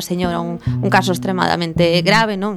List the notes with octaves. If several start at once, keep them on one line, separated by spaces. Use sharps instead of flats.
A#3
B2
E3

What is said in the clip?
señora un, un caso extremadamente grave, non?